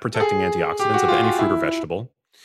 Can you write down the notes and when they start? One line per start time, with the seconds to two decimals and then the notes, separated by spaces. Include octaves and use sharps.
0.14 A4
0.20 G#4
0.79 G4
0.94 F#4
1.08 F4
1.23 F4
1.39 E4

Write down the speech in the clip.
protecting antioxidants of any fruit or vegetable